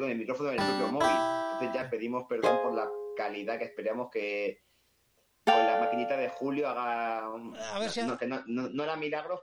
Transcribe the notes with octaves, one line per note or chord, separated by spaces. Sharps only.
G3 D4
E4 G4
G#4 C5 D#5 F5 G#5
A4 D5 F5 G5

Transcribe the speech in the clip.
con el micrófono en el propio móvil. Entonces ya pedimos perdón por la calidad que esperamos que, con la maquinita de Julio haga a ver si no, que no, no, era milagros